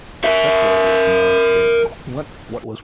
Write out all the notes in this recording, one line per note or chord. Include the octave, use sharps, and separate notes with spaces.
A#4 E5